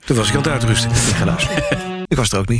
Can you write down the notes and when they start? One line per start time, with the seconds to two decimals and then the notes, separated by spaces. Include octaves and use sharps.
0.17 G#2
0.38 A#2
1.13 E2
1.39 D5
1.72 F#3